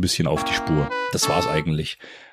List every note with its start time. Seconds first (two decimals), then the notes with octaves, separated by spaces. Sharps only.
0.36 A#3 C#4 E4 G5
0.90 B4
1.23 C#4 D4 A4 A5